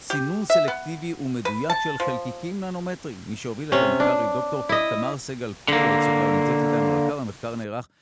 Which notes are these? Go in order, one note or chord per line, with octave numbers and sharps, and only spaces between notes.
G4
E5
B3
B4
A5
F3
C3 C#4
D4
E4 D#5
D3 A#3